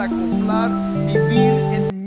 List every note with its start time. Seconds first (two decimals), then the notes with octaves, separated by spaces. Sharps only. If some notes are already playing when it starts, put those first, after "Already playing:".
Already playing: A#3
0.11 E4
0.32 G3
0.53 E4
0.73 E4
0.95 D3
1.15 A4
1.36 G3
1.57 G3